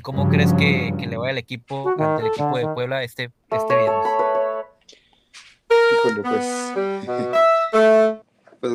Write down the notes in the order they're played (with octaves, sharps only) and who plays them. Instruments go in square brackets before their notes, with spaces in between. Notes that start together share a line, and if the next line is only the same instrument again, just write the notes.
[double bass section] G2 C#3 F3 F#3
[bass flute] F#4
D#3
A4
D3
D#3
[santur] A3
C#5
A4
B5
B4
C#5
[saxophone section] A#4
B3
G3
B2
E5
A3